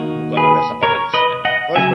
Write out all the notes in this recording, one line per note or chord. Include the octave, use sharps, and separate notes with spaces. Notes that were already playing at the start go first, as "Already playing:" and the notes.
Already playing: D#2 D#3 A#3 D#4 F#4
G#4 B4
A#4 C#5
B4 D#5
D#5 F#5
C#3 F#3 E5 G#5